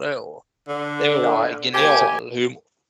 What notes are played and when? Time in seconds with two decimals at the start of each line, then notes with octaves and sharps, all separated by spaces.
0.68 D3
1.74 A#3 G4 G#5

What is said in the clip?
Det er jo, det er jo ja, ja, genial humor.